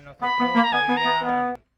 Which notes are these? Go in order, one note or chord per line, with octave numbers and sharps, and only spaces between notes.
B3 B5
B3
A#3
A#5
B3 G#5
B3
A#5
B3
B3